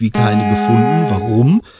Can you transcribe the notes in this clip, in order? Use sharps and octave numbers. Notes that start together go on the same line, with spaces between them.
G#3 G#4 F#5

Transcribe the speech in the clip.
wie keine gefunden. Warum?